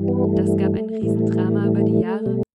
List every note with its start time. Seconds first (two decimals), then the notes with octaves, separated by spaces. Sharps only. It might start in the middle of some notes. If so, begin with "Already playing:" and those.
Already playing: G2 E3 G3
0.08 B3
0.24 A3
1.01 A2 E3 G3
1.64 A3
2.26 B2 G3